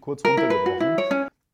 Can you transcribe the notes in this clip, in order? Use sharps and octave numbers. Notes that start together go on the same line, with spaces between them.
A#4
E4
B4
F#4
E4
C#5
C#4